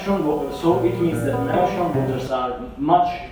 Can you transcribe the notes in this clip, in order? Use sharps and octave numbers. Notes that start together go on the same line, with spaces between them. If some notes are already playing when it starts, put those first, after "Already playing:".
Already playing: E4
F#3
B3
B3
A#2
G3
A#2
B3
G3
G3
C3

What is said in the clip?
voters, so it means that Mélenchon voters are much